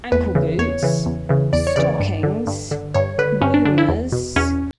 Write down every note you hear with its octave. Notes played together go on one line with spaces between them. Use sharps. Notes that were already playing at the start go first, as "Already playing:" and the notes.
E2 B4
C#3 E3
E2 C#5
C#3 E3
E2
C#3 E3
E2 D5
C#5
C#3 E3 D5
G2
D3
G2
D3
G2 C#5
D3 B4
G2 C#4
D4
D3 D4
E4
E2
B2
E2 C#4